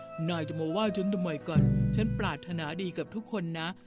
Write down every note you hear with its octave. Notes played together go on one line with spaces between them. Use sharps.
A#1 B2 D3 G3